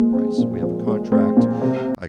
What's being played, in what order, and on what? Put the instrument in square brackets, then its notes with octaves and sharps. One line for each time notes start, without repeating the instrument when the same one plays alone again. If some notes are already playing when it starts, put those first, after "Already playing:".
Already playing: [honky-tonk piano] F3 G#3 [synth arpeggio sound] A#3
[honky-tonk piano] C4
A#2
F3
G#3
[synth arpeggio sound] A3 [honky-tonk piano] C4
[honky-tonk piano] A#2
C3